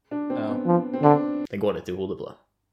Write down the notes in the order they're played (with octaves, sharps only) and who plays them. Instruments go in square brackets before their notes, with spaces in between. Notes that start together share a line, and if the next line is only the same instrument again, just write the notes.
[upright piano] D4
C4
B3
[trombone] F3
[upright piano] C4
[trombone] D3 [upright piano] D4